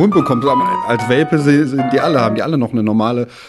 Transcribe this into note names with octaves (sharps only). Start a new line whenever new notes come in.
D6
D3 D#6
B5
F#3
A#5
B2 F#5
G#3
B2 F5
D5
D#5
F#3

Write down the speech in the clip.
Hund bekommst. Als Welpe sind die alle, haben die alle noch eine normale